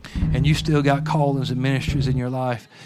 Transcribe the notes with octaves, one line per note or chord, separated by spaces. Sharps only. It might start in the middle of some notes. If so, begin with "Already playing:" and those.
F3
D#3
C#3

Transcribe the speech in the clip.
and you still got callings and ministries in your life,